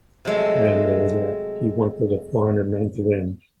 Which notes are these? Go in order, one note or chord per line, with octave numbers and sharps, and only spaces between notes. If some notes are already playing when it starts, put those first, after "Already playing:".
C3 F#3 G#3 A3